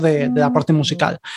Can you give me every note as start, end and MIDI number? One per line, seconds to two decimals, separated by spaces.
0.16 0.57 59
0.82 1.01 53